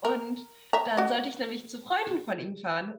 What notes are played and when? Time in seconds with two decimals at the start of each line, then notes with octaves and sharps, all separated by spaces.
0.05 A#4
0.73 E5 A#5
0.97 F#4 D#5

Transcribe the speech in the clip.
Und dann sollte ich nämlich zu Freunden von ihm fahren.